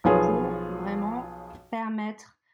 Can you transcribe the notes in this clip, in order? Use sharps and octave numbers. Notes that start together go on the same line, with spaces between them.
B1 F3 B3 F4 G#4 C#5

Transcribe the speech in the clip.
pour vraiment permettre